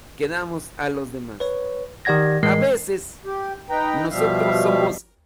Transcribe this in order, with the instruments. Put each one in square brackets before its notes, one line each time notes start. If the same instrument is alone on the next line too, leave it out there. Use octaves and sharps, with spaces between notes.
[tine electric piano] B4 C#5
D#3 G4 D5 F#5 G#6 A#6
A2 E3 G#3 A#4 D#5 C7
[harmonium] G4
D#4 B4 G5 A#5
B2 F3 G3 E5 F5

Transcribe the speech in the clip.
que damos a los demás. A veces nosotros somos